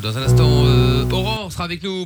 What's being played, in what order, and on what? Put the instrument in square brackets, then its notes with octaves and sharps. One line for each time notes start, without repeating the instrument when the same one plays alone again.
[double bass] B1 B2